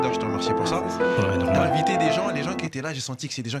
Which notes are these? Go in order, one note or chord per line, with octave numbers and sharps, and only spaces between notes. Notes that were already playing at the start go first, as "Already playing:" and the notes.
Already playing: F2 A4
A3
F2
E3 A4
F2
A3
F2 B4
A3
C4
E5
E3 F5
F2 G5
G5
A3
F5
F2 E5
B3
F2